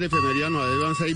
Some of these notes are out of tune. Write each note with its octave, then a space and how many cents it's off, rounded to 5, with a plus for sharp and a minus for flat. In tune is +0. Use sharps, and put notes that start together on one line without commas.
C#6 +35